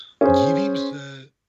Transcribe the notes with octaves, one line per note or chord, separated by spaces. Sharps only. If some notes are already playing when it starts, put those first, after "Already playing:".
C#4 G#4 C5